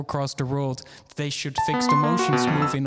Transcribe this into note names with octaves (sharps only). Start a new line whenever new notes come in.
A5
B3
C6
A#3
F#4
B2
F2
E6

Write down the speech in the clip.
across the world that they should fix the motion smoothing